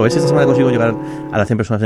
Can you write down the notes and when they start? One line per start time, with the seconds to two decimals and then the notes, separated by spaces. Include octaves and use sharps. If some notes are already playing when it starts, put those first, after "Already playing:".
Already playing: F#3 C#4 F4 B4
0.12 F3
0.23 C#3
0.33 D#3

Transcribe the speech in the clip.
A ver si esta semana consigo llegar a las 100 personas